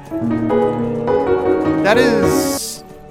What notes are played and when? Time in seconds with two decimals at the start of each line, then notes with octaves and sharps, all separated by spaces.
0.11 E4
0.21 A#2
0.31 D#4
0.50 A#2 G#4 B4
0.78 A#3
1.07 C#4 G#4 B4
1.26 F#4 A#4
1.36 C#4
1.45 D#4 F#4
1.65 D#3 D#4
1.93 C#4 F#4 A#4
2.23 C#4 D#4 F#4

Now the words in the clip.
That is